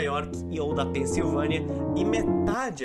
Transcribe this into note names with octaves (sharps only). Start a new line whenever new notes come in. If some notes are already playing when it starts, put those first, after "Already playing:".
Already playing: F2 A4
F2
F2 A#4
A4
F2
E4
D#4
D3
C#4
D#4
D3 D4
F4
E4
F#2 F4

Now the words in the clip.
York e ou da Pensilvânia e metade